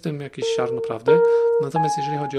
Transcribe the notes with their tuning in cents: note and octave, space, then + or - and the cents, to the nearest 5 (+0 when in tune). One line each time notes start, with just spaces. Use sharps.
A#4 -40
A#4 +0
G#5 +5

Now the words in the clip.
tym jakieś ziarno prawdy, natomiast jeżeli chodzi